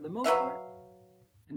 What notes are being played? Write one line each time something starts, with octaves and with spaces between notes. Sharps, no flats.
F#3 B4 E5 F5